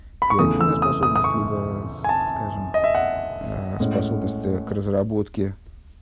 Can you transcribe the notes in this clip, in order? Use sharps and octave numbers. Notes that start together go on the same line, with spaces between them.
B5
C#6
E2 C#3 E3 A3 D#6
E6
D#6
D#6
D#6
C#6
G#5
A5
D#5
E5
F#5
A2 G#3 C#4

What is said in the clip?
креативная способность, либо, скажем, э, способность к разработке